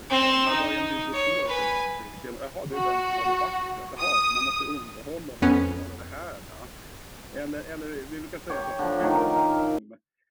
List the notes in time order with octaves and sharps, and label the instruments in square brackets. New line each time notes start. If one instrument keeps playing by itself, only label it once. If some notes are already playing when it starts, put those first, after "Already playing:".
[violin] C4 E7
D#4
C#5
B4 G#5
[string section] F#4
D#6
[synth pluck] F2 B3 C#4
[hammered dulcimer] G4 C#5
D3 F3
D#3 A3
A#4
F5
E5